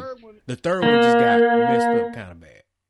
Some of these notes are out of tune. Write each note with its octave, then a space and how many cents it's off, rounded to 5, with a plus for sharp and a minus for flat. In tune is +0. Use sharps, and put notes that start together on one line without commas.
A#3 +20